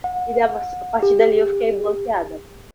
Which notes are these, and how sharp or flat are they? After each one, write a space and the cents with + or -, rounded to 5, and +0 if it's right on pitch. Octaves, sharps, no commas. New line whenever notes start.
F#5 -35
G4 +30